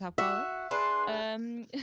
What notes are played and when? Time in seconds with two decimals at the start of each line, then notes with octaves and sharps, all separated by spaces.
0.18 F#4 E5
0.71 D4 G#4 B4 C6